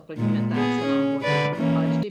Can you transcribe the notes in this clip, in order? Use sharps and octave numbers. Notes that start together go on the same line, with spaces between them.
A#2 G#3
B3 G#4
C#4
D3 B4 D5
E3 A#3 C#4